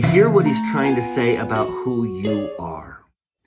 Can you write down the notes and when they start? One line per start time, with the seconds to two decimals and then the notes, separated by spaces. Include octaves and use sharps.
0.03 C#3 E3 F3 B4 E5 F5
0.42 A3 A#5
0.82 B3 F4 G#5
1.56 F#4
2.25 G#4 C#5 D5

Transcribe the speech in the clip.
hear what he's trying to say about who you are.